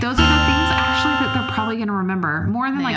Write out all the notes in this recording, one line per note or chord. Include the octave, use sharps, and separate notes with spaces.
D#2 A#3 C4 A5 E6 F6 F7